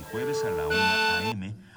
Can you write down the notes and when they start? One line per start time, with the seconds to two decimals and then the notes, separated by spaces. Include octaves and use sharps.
0.13 A4
0.71 A3 A5 F#6